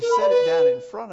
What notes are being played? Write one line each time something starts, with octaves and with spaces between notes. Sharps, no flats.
A#4
B5
D5
B4